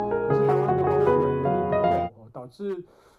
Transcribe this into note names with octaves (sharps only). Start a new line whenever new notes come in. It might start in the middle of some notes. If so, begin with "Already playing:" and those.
Already playing: A#1 G#3 G#5
A#4
C#3 G#4
F#4
F2 F#4
F#4
G#4
B3 B4
F#3 F5
D#5
F2 F5